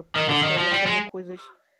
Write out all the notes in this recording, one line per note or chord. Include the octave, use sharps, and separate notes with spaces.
D#3
D3
D#3
F3
G3
G#3